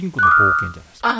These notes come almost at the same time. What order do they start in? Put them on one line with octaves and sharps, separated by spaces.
F#6 D6 D#6 F6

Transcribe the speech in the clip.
リンクの冒険じゃないですか。